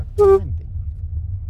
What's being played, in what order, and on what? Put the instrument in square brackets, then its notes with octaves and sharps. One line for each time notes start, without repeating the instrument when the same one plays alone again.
[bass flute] G#4
G4